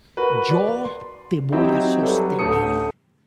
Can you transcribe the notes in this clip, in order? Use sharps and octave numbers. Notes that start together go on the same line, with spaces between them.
F#4 A#4 B4
D5
C6
F#3 C4 D#4 E4 F#4 G4
F#3 G3 A4 B4
A1 D2 A3 A5 D#6 C#7